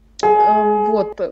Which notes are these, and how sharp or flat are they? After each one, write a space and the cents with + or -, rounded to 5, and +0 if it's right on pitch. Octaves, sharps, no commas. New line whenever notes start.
G#4 +25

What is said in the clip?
Эм, вот.